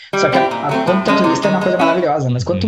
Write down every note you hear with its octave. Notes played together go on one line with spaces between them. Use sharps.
G3
C4 E4 G4
A#2
F#3 A3 C4
A2
F3 G#3 C#4
C3
D#3 G#3
G#3
C#4 E4